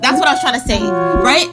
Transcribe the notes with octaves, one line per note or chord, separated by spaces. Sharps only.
F#5
F4 F#4 C#5